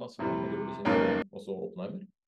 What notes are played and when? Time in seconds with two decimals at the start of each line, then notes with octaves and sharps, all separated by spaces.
0.19 F2 C3 E3 G3
0.85 F1 D#2 C#3 F#3 A#3